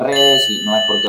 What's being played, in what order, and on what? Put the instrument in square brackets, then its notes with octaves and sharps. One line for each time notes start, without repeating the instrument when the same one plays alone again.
[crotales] A6 F#7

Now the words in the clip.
redes, y no es porque